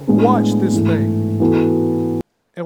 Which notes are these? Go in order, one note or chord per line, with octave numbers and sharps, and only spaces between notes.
A2 G#3 B3 D4
G#2 E3 A3
E3 B3 F#4 A4